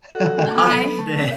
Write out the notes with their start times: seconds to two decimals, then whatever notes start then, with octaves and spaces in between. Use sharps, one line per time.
0.15 F#4 A4
0.40 G#3
0.48 A3
0.57 F#3 B3
0.98 A3 B4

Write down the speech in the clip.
Nei. Det,